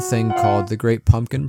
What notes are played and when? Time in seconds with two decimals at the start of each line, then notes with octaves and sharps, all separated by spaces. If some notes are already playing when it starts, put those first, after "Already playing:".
Already playing: F#4
0.29 F4 F#5
0.36 F5
0.44 F#5